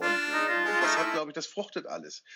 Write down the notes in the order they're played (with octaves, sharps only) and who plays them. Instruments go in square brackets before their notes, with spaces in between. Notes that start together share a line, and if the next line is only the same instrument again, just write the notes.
[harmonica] D4 [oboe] F4
[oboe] D#4
F4
[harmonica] G#3
[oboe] F4
[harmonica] A3 [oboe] D#4
[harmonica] A3 [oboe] E4